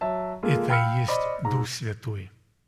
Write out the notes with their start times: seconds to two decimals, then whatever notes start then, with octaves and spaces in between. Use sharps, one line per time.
0.01 F#3 E5 A5
0.43 G#3 A#3 F4 A4
0.69 F5 G5 B5 E6 F6 C#7
1.08 C5 D5 D#5 B5
1.45 G#2 A#5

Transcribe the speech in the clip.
Это и есть Дух Святой,